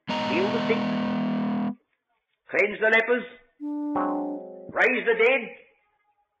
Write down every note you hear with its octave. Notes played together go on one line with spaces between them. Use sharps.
G#3 B3 D#5 A#5
D4
F#3 G#3 C4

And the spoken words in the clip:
heal the sick, cleanse the lepers, raise the dead.